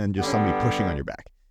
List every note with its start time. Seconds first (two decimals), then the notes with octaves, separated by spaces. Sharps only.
0.19 G2 D3 G3 B3
0.27 C#4
0.34 B3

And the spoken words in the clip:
then just somebody pushing on your back.